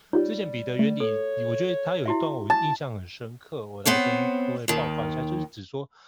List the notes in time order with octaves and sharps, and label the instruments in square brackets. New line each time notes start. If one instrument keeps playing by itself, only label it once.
[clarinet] G3 [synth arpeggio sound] D#4 F4 G4 [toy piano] C#5
[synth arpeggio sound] A3
[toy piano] A4 [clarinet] C#5
[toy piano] E4 F#4 E5
[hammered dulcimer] A5
[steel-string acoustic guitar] B3 C4 C5 C#5
D#2 D#3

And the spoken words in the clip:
之前彼得原理，我觉得他有一段我印象很深刻，我来跟各位报告一下，就是指说，